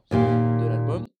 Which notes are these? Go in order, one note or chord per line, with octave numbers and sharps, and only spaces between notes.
D#2 A#2 G4 F5